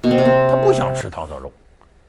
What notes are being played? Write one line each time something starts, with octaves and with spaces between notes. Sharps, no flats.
B2
C4
C3
C4